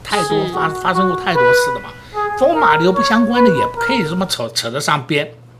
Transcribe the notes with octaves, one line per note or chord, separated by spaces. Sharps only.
G#4
F#4
F#4
B4
G#4
A#4
C#5
B4
A#4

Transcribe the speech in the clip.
太多发发生过太多次的嘛？风马牛不相关的也不可以这么扯扯得上边。